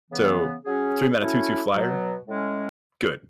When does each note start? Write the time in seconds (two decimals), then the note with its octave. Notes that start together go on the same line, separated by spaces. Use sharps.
0.10 C#3 E3 B3
0.64 F#3 C#4 G#4
1.19 F#3 A3 C#4 E4
1.73 B2 F#3 B3
2.27 A2 G#3 C#4